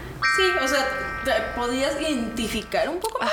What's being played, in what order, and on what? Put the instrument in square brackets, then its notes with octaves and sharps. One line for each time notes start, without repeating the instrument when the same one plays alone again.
[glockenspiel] D6 E6 G6 A#6 C7 D7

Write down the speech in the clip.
Sí, o sea, te podías identificar un poco más.